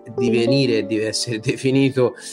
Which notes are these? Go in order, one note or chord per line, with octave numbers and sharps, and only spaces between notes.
G4
A3
F4
C#4